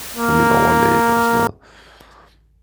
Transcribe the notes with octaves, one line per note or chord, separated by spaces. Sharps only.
A#3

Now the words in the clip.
på min overlæbe og sådan noget.